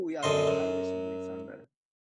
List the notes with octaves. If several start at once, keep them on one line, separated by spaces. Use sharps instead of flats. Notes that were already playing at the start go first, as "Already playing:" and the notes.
F#2 D3 D#5 C6
F#2